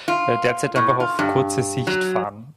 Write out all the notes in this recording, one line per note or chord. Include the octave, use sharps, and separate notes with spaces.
F4
A2
F4
G2
F#3